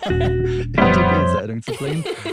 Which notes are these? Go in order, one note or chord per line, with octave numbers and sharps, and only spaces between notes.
D#1 D4 F#4
F2 G3 B3 C5 C#5 E5 C6